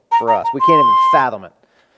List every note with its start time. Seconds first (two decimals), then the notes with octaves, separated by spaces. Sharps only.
0.12 A#5
0.28 A#5
0.44 A#5
0.60 C6